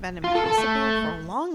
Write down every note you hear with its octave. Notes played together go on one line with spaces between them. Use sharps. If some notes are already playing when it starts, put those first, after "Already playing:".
F4
A4
A4
A3